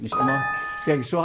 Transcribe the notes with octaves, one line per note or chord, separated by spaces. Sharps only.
D#6
G#5
A6